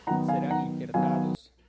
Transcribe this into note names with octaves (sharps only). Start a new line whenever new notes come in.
D#3 F#3 B3 F#5 A#5
F5 G#5
F#5 A#5
D#3 F#3 B3 F5 G#5